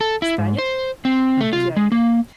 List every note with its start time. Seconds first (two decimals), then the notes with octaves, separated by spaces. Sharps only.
0.01 A4
0.22 E4
0.38 G#2
0.58 C5
1.05 C4
1.41 A3
1.53 F4
1.77 G#3
1.92 A#3